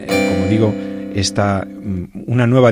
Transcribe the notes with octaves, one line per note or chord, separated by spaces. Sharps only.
G2 C3 D5 G5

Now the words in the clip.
eh, como digo, esta mm, una nueva